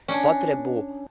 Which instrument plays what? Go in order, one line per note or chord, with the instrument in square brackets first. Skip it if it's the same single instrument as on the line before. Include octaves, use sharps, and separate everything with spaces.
[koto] C#4 D4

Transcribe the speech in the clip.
potrebu